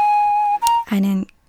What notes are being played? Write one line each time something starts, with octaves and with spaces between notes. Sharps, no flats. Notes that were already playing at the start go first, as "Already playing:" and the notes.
Already playing: G#5
A#5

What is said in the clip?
einen